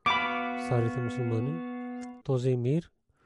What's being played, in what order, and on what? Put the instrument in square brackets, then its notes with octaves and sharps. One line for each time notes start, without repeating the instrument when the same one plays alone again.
[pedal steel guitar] B3 F#4 F5 [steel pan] B5 D6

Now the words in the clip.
старите мусулмани. Този мир,